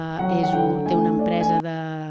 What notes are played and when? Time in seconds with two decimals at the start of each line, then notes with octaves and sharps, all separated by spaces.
0.19 F#3 F#5
0.43 F#5
0.53 D3 G5
0.85 A3 G#5
1.19 D4
1.41 G#5